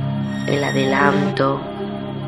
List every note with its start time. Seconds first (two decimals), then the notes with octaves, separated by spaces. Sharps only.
0.21 A#6
0.83 G3